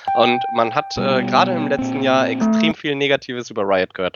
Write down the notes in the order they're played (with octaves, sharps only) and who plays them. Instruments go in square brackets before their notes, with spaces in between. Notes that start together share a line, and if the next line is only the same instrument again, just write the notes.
[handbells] G5
[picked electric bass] B2 G3
A#2 C4
[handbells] A3